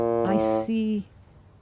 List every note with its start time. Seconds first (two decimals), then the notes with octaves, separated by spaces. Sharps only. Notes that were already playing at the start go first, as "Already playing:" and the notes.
Already playing: A#2
0.27 A2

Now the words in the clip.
I see